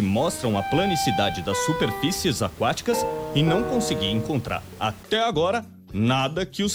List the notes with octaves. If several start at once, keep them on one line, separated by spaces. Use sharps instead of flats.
D#4
G5
B4
G4
D#3 A#4 C5 A5
F#4 B4